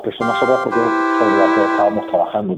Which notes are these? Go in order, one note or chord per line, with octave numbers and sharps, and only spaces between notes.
G4 F5 C6
E4 G4 B4 C5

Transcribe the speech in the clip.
personas sordas, porque es sobre las que estábamos trabajando,